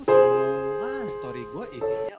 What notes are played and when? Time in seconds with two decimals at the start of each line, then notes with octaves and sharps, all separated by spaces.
0.08 G#4 C5
1.81 A4 C#5